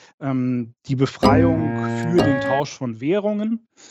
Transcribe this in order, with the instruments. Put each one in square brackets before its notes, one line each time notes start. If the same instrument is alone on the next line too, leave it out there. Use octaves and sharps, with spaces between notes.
[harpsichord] C2 G#2 B5 [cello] C4
[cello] A#2
[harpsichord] A1 D#4 [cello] C#4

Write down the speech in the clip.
ähm, die Befreiung für den Tausch von Währungen.